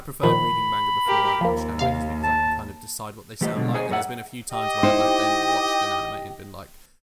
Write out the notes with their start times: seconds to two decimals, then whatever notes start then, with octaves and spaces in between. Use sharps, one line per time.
0.23 A#2 D#3 F3 B5
1.06 G4 A#4
1.41 D#2 F3 A#3
1.79 C3 F5
2.23 A5
3.41 E3 A3 G4 C5 D#5
3.54 B2 D3 F#3 G#3
3.74 G#4 C5 C#5 D#5 G#5
3.89 F#2 G#4 A#4 C#5 E5 F#5
4.52 G4 D#5 G5
4.83 D#4 E4 C5